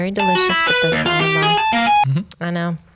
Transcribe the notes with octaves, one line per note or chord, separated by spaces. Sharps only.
A5
F#4
E4
B4
D#2
F4
G4
G#4
A5
A#3
G#5